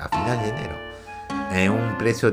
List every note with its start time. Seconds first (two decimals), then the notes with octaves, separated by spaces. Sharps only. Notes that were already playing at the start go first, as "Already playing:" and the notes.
0.12 F#2 B2 G#3 A3 D#4 F4 G#4 A5
0.34 A#2 D5 F5
1.07 G#5
1.30 G#3 C#4 C#5 G#5
1.67 C4 D4 F4 C5 D5